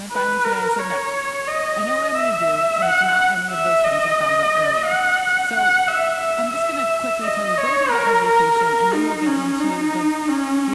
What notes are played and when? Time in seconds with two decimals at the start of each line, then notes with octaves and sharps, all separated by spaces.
0.12 B4
0.45 A#4
0.79 C#5
1.47 D#5
2.15 E5
2.82 F#5
3.50 E5
3.84 D#5
4.86 F#5
5.54 F#5
5.88 E5
6.22 E5
7.23 D#5
7.57 C#5
7.91 A#4
8.25 A#4
8.58 A#4
8.93 D#4
9.26 C#4
9.60 D#4
10.28 C#4